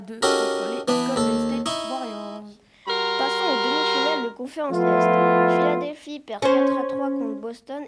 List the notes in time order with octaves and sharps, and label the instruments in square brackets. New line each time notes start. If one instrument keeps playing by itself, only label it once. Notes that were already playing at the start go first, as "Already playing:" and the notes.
[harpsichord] C#4 D#4 F#4 G4 A4 A#4
E3 B3 D4
D#2 A4
D#4 E4 C#6
[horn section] G3 F#4 A#4 A#5 C6
[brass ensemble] F3 A3 B3 E4 F4
[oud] C#4 C5